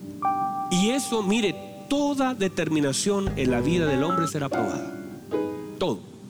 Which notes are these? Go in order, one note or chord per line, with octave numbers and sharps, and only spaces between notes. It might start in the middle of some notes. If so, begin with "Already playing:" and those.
G5 D6
G#1 G#3
B2
C#4
E6
C#4 D4 E4 F4 F5 F#5
D#4 G#4 B4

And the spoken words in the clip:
Y eso, mire, toda determinación en la vida del hombre será probada. Todo.